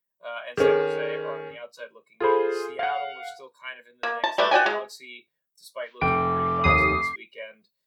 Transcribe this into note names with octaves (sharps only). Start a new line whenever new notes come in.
D#3 C#4 G#4 A4
F4 G#4 A4 C5 B5
F5 F#5
A#3
A5
G3 A3 B4 D5
F#4 D5 G5 G#5
G#3
F1 G5 D6 D7
D#2 D#6 C7